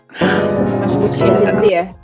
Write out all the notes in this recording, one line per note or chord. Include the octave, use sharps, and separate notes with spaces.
G2 D3 F3 G#3 B3 D5
D#5
A#2 G3 C4
E2 C#3 F3
E2 B2 G3 B3 E5
G#3